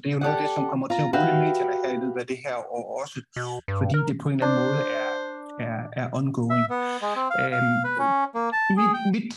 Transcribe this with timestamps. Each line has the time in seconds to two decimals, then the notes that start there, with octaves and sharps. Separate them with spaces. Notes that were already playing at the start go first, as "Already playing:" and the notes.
0.21 G4 A4 D5 F#5
0.90 F4 A#5
1.13 F#4 G4 B4 E5 F5 G5
3.36 B2
3.68 G2
3.94 A#4
4.42 D4 C5
6.50 E5
6.70 B3
7.02 G#3
7.16 C4
7.30 F5
7.52 F5
7.84 B4
7.99 C#4
8.35 A#3
8.52 A5
8.77 G#4
8.94 G5